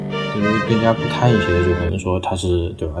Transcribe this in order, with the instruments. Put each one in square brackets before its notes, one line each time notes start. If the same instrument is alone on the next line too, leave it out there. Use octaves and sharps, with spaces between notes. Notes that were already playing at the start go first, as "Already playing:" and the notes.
Already playing: [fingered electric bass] D2 D3 G3
[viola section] A#4 D5
[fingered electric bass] F2 D3 G3 [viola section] C5 D#5
[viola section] A#4 D5
[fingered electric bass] F2 D#3 A#3 D4 [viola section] A#4 D5
[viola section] A4 C5
[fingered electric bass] F2 D#3 G3